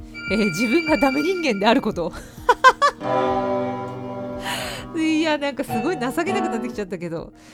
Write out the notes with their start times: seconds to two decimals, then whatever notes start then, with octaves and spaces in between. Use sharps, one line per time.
0.15 F6 D7
3.01 G2 B2
5.68 D#2 D#3 F#5 A5
6.26 G#3 A3 B3 F#4 A4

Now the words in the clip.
えー、自分がダメ人間であること。いやなんかすごい情けなくなってきちゃったけど、